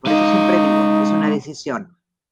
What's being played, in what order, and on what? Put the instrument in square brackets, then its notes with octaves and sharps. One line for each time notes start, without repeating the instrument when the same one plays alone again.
[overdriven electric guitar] G#3 F5 [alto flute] D#4